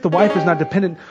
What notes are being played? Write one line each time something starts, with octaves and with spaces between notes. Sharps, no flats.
C#4
G#3
D#4
C#4
G4